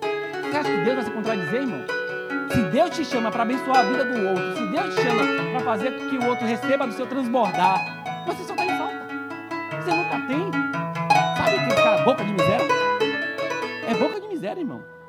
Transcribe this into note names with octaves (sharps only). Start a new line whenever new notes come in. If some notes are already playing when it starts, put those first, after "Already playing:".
E4 G#4
E4
F#4
C#4 G#4
F#4
C#4 G#4
F#3
E4
F#3 A4
F#3
F#3
F#3 B4
F#3
C#4
F#3 C#5
F#3
B3
F#3 C#5
F#3
E4
F#3 B4
A3
F#3
F#3
D#4
F#3
E3 A4
G#4
C#4 A4
E3
A2
C#4
C#4
B2 F#5
B2
C#4
F#3
B2
F#3
B3 G#5
F#5
E3 G#5
G#5
B3
E3 F#5
B3
E4
G#5
C#4 F#5
C#4
C#4
E4
E4
D#3
A3 G#5
C#4
E3
C#4
E3
E3
G#5
E3 F#5
B3
E5
C#3
C#5
D#4 D#5
C#3
E3
E4 C#5
E4 C#5
B4
G#3
C#4 A4
E4
E4 C#5
B4
B3 A4
D#4
A4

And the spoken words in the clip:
Você acha que Deus vai se contradizer, irmão? Se Deus te chama para abençoar a vida do outro, se Deus te chama para fazer que o outro receba do seu transbordar, você só está em falta. Você nunca tem. Sabe aqueles caras boca de miséria? É boca de miséria, irmão.